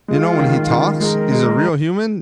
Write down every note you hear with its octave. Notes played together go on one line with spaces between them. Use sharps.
G#3 F4
D#3
D#3
G#3 A#4
G#3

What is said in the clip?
You know, when he talks, he's a real human.